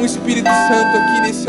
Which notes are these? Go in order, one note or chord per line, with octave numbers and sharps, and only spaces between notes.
F5 A5 C#6 G6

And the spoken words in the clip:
o Espírito Santo aqui nesse